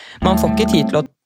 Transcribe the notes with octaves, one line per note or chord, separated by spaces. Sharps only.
D#2 A2
G3
C4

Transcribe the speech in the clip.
man får ikke tid til å